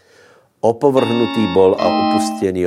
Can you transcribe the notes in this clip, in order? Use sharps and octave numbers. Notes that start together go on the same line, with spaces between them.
C#4 A5 A#5
A3 D#4 D#5 E5 G5 C6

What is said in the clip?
Opovrhnutý bol a opustený